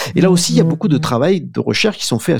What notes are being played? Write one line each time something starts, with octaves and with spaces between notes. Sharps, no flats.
F3
E3
D#3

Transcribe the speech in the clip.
Et là aussi, il y a beaucoup de travail, de recherche qui sont faits à